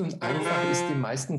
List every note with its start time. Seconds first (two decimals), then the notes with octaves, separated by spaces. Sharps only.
0.22 F3
0.28 G3
0.34 D#3
0.39 G#3
0.45 F3